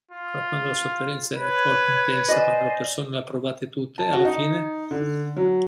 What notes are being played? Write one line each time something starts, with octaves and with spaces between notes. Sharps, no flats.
F4
B4 C#5
C5 D5 D#5 G#5
A5
F#4
D#4
D3
F#3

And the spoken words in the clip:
Allora, quando la sofferenza è forte, intensa, quando la persona le ha provate tutte, alla fine